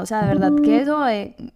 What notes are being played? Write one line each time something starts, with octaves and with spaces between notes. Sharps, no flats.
F3
C3
D4
F#3
D4